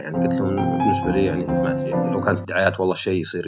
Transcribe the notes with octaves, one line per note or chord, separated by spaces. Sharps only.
C3 F3 C4
C3 F3 C4 G5
G#5
D2 D3 F3 C4
D2 D3 F3 C4
C3 F3 B3 D4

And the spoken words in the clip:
يعني قلت لهم بالنسبة لي يعني ما أدري يعني لو كانت الدعايات والله شيء يصير